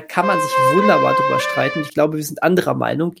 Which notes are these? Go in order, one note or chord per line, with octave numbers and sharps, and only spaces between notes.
C5
C5
C5
D5